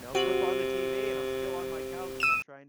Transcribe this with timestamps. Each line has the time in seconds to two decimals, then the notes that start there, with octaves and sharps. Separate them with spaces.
0.15 C3 F#4
2.20 E6 D#7 E7